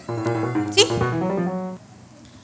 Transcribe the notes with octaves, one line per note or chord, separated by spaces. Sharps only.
A#2
A2
A#2
A2
B2
G#2
G#2
A2
A#2
B2
E3
F#3
G3
F3
F#3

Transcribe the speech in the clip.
¿Sí?